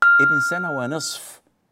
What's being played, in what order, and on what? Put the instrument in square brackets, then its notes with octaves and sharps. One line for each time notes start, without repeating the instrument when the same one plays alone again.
[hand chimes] F6